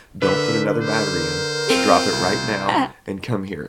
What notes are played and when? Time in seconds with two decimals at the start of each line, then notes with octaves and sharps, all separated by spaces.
0.22 D3 A#4 B4 E5
0.82 A#4 C5
1.70 C4 F4
2.12 C2